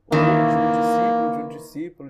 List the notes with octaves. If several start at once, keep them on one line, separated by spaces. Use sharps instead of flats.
D#3 E3 A#3